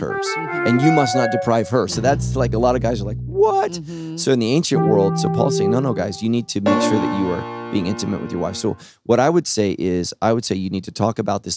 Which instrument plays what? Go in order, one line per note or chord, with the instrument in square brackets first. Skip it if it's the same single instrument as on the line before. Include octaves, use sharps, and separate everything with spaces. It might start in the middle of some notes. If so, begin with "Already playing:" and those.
[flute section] G4
A4
F4
F#5
C#5
[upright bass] B1 B2
[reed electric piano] E3 [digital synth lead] G4
[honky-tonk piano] A#2 C#6 [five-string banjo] D4